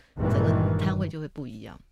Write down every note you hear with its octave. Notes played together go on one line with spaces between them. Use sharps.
G#1 G2 A#2 D#3 E3